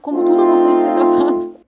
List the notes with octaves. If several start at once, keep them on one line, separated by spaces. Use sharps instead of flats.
A3 C4 D#4 F4